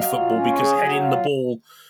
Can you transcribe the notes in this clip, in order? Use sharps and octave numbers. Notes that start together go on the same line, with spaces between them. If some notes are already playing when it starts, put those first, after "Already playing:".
Already playing: F#3 D#5 F5
F4
C#4
G#4
F#3
F4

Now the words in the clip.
football because heading the ball